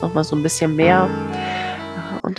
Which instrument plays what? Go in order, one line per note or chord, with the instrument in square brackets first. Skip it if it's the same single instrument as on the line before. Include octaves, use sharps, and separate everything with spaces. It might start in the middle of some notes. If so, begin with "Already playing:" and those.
Already playing: [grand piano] E1 [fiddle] A4
[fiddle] B4
[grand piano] F#2 D#3 G#3 [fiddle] A4
[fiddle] F#4
E4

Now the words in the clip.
noch mal so ein bisschen mehr und